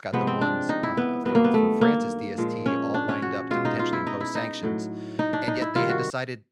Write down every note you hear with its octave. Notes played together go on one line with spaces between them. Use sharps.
C3 F3 G#3 B3
C4
D4
D#4
E4
B3
G2 D#3 F#3 B3
A#3
B3
A3
A#3
A#2 F3 G#3
C#4
D4
C#4
F#4
B2 G#3 F4
D#4
F4
E4
D#4
E4
D#4
A2 F#3
D#4
D4
D#4
E4
C3 D#3 G3 F4
F#4